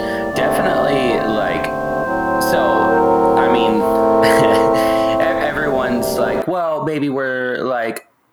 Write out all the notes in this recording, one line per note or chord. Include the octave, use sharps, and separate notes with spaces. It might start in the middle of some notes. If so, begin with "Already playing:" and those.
Already playing: A2 G3 A#3 D5
D#2 D3 A3 C4
A#4
C5
A2 F#3 C4
A#4
A2 A3 C4
D2 C3 G3 A#3